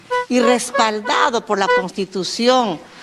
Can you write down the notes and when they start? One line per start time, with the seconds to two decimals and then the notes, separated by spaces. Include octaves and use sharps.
0.12 B4
0.43 C#5
0.74 C#5
1.05 B4
1.68 B4